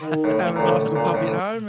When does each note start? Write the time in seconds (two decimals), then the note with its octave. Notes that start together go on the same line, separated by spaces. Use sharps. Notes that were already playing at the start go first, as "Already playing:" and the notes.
Already playing: D#3
0.24 A2
0.56 A#2
0.60 A2 D3
0.96 A#2
1.14 A2